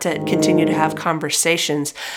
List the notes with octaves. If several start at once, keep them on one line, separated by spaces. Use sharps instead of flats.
D2 G#2 D#3